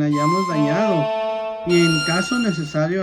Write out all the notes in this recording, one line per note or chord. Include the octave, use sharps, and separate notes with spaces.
C6
A3
F6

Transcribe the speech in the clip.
hayamos dañado y en caso necesario